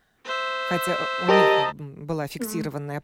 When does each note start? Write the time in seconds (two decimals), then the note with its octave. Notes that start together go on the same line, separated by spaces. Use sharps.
0.25 C5 E5
1.29 G4 A#4 D#5 A5 A#5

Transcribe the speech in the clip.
хотя э, у них была фиксированная mm.